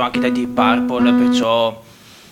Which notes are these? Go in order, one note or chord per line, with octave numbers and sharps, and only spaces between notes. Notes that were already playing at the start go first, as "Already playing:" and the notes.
B3
B3
B3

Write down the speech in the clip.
anche dai Deep Purple, perciò